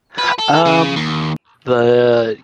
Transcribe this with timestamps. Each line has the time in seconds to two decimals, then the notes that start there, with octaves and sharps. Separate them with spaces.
0.19 B4
0.39 A4
0.66 C#3
0.96 D#2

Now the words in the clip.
Um, the